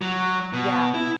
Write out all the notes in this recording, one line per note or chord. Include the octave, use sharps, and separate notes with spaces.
F#3
B2
E4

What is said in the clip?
Ya.